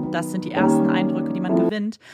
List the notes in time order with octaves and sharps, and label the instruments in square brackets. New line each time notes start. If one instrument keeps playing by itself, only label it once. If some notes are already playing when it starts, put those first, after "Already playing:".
Already playing: [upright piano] D#3 F#3 B3
D#3 G3 A#3 C#4
F3 A3 C4 E4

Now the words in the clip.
Das sind die ersten Eindrücke, die man gewinnt,